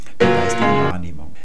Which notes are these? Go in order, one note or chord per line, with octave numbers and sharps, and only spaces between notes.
A#2 F#3 A#3 A#4
C#3 G#3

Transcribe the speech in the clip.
der geistigen Wahrnehmung.